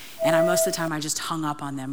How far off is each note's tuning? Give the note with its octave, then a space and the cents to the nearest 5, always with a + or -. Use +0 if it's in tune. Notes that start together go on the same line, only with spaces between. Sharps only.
E5 -15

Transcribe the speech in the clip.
And I, most of the time, I just hung up on them.